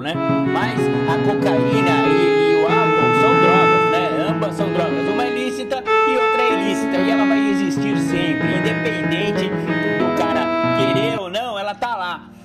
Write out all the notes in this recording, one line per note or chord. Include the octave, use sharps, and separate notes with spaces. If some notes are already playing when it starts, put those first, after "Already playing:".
C#3 E4
C#3
C#3 F#4
B2
C#3 G#4
B2
C#3
B2
C#3
C#3 B4
B2
C#3 A4
C#3
D#3 G#4
E3 A4
D#3
B2
C#3
E3
F#3
E3
D#3
D#3
E3
E3 G#4
F#3
C#4
D#4
A4
A4
C#4 E4
A3
A3
F#3
C#3 C#4
E3
D#3 D#4
E3
F#3
E3
E3
G#3
F#3
E3
E3 D#4
G#3
B3 E4
D#4
B3
B2
C#3
C#3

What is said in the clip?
né? Mas a cocaína e, e, o álcool são drogas, né? Ambas são drogas. Uma é lícita e outra é ilícita. E ela vai existir sempre, independente do cara querer ou não, ela tá lá.